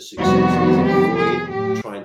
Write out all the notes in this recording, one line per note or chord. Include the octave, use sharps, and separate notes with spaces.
F2 C3 D#3 G3 B3 F#4
G4
G#4
A2 F#3 G4